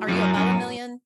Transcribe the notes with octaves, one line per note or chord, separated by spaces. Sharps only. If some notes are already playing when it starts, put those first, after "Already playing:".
Already playing: A2 F#3
F2
F#2
F#2